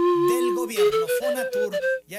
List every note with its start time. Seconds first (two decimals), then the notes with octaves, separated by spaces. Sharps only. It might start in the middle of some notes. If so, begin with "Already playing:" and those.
Already playing: F4
0.77 G#4
0.92 A4
1.07 B4
1.21 D5
1.36 C5
1.51 B4
1.72 D5
1.81 C5